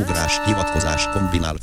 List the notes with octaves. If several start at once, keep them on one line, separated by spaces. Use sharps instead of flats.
D4 A5 A#5 E6